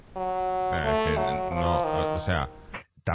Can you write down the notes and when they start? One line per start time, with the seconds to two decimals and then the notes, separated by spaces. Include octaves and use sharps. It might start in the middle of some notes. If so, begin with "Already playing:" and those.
0.16 F#3
0.84 A3
1.17 F#3
1.51 F3
1.84 D#3